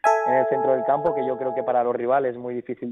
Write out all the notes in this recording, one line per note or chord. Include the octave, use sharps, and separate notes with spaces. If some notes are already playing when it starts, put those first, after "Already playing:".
A4 E5 G#5